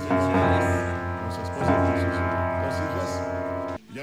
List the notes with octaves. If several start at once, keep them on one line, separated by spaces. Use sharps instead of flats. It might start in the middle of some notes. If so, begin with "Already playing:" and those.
Already playing: F#2
F#2
F#2
F2
F2
F#2